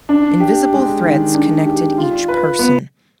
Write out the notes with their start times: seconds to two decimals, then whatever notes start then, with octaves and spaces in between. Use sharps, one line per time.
0.09 D4
0.40 G4
0.73 G#3
1.04 D#3
1.34 D4
1.66 G4
1.98 F4
2.28 B4
2.59 B3